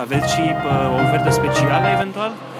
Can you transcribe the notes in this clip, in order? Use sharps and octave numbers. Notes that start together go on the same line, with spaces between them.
C2 F5
D#5
F5
C3 D#3
D#5
F5
C2 G5
C3 D#3 F5
C2 A#4
D5
C3 D#3 D#5
G5
F5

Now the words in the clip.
Aveți și uh, o ofertă specială eventual?